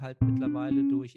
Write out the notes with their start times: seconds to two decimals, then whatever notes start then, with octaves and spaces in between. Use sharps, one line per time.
0.21 A#2 C4
0.46 D4
0.71 C#4